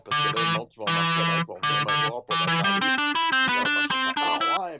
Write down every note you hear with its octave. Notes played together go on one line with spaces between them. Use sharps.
D3
E3
E3
D3
D3
E3
E3
G3
C4
D4
E4
C4
B3
D4
C4
D4
E4